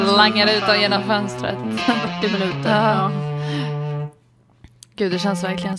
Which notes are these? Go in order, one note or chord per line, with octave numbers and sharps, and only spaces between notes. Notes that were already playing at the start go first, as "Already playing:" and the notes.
Already playing: A2
B2
A2
F3
D3
F3
F#3
F3
C#3
D3
D3
F3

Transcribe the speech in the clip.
Jag langar ut dem genom om- fönstret. 40 minuter. Ja. Ja. Gud, det känns verkligen